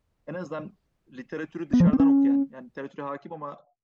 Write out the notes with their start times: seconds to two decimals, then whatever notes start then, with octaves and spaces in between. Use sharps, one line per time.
1.73 B3
1.80 F3
1.86 G#3
1.93 C4
2.00 C#4